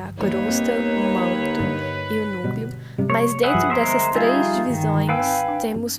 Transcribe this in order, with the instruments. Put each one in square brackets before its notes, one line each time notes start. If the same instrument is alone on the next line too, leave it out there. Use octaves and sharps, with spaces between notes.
[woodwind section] D#2 D#4 [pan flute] A#3 [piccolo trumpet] B4 [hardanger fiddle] C#5
[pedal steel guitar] C#5
G#4 B4 E5 F#5
G#3 A#4 C5 E5
G3 D#4 F4 G#4 E5
D#3
B4 F5 G5 G#5 E6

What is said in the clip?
a crosta, o manto e o núcleo, mas dentro dessas três divisões temos